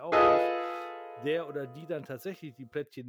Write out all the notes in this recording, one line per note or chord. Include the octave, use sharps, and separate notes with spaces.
F4 G#4 A4 B4 D#5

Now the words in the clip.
auch nicht, der oder die dann tatsächlich die Plättchen